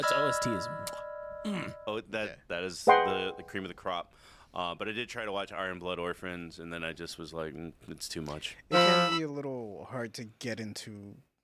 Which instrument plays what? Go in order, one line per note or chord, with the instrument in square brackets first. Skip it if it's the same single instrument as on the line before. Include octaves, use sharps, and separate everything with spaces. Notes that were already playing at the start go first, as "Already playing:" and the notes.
[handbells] D5 D#5 B5 E6 F6 G#6
[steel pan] G#4 B4 D#5 F#5 G5 C6
[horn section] F3 [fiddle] B5 E6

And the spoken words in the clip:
Its OST is. mwah. Oh, that Yeah. that is the the cream of the crop. Uh, but I did try to watch Iron Blood Orphans, and then I just was like, "Mm, it's too much. It can be a little hard to get into